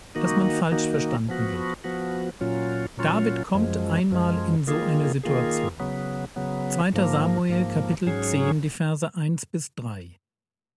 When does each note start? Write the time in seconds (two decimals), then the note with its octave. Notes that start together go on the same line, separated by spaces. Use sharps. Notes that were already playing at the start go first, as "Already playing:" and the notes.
0.15 D#3 A#3 D#4 F#4
0.71 D#3 A#3 D#4 F#4
1.29 F3 B3 F#4
1.84 F3 B3 F#4
2.41 A#2 F#3 C#4 F4
2.97 A#2 F#3 C#4 F4
3.54 F#2 F3 G#3
4.11 F#2 F3 G#3
4.67 D#3 A#3 F4 G#4
5.23 D#3 A#3 F4 G#4
5.80 C#3 F#3 B3
6.36 C#3 F#3 B3
6.94 G#2 F3 A#3
7.49 G#2 F3 A#3
8.06 G#2 F#3 C#4 G#4